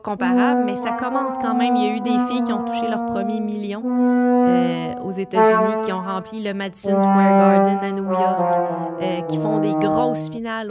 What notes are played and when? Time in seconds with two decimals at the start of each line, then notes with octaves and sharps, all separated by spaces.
0.20 B3
0.81 A#3
1.12 C4
1.42 B3
2.02 B3
2.32 A#3
3.84 B3
5.35 A3
6.86 G3
8.07 F#3
8.38 F3
8.67 E3
8.98 E3
9.28 D#3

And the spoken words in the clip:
comparable, mais ça commence quand même. Il y a eu des filles qui ont touché leur premier million. Euh, aux États-Unis, qui ont rempli le Madison Square Garden à New York, euh, qui font des grosses finales.